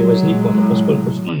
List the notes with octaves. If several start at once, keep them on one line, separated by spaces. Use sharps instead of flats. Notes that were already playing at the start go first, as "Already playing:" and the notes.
Already playing: F#3 G#3
A#2
A2
A2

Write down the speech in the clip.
и возникло, но поскольку все равно